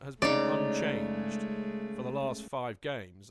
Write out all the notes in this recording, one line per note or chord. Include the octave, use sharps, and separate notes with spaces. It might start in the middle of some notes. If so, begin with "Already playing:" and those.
C#3 G#3 A3 D#4 D5